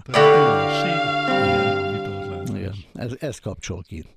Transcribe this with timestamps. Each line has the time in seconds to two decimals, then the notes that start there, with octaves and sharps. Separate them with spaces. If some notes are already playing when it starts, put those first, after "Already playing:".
0.14 D3 E4 F#4 G4 C#5 D5 F5
1.28 G3 C4